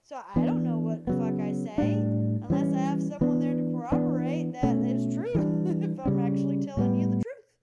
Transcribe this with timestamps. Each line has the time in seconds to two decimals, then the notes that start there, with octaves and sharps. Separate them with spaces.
0.36 E3 B3 D4
1.07 C#3 F#3 B3
1.78 A2 G3 D4
2.50 E3 G3 C#4
3.21 E3 B3 D4
3.92 E3 B3 D4
4.63 B2 A3 C#4
5.35 E3 G3 D4
6.05 C#3 G3 C#4
6.77 A2 G3 B3